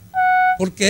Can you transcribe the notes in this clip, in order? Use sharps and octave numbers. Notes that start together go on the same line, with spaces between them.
F#5